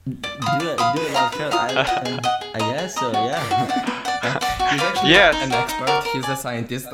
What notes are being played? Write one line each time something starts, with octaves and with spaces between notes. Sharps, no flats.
D5
F5 B5 D#6
D5
F5 B5 D#6
B4
F5 A#5 D#6
B4
F5 A#5 D#6
G#4
D#5 F#5
G#4
D#5 F#5
G#4
D#5 A#5 D#6
G#4
D#5 A#5 D#6
F#4
F#5
D5
F#4
D5 F#5
B4
D5 F#5
B4
D5 F#5
F#4
B4 D5 F5
F#4
B4 D5 F5
D#4
F#4 A#4 D5
D#4
F#4 A#4 D5
A#4
D5 G#5